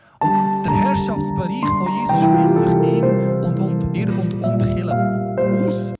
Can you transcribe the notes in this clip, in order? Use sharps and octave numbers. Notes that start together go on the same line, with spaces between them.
D3 G3 A5
D3 G3 A#5
D3 G3
D3 G3 C6
A#5
C3 E3 G3 G5
E4
F4
G4
C3 E3 G3 A4
A#4
C3 E3 G3 C5
C3 E3 G3
A#2 G3
A#2 G3 E5
A#2 G3 F5
A#2 G3 C5